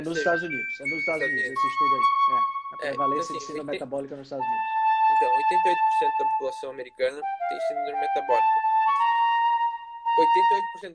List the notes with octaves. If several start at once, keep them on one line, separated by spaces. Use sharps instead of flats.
G6
D7
C#7
A#6
C#6
C#6
A5
G5
F5
E5
F5
G5
A5
A5
C#6
A#5
A#5